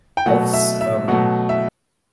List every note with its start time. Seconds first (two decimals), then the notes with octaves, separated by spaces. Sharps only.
0.17 G5
0.26 B2 F#3 A3 F#5
0.53 E5
0.81 E5
1.08 B2 F#3 A3 F#5
1.49 E5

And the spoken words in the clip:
aufs ähm,